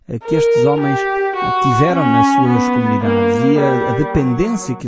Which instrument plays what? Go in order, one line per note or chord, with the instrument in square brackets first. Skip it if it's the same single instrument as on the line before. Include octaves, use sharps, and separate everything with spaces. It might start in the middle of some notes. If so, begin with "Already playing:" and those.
[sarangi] A#4
G4
F#4
C#4
B3
A#3
G3
F#3